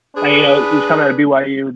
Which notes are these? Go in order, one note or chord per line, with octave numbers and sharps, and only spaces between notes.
D4 G#4 B4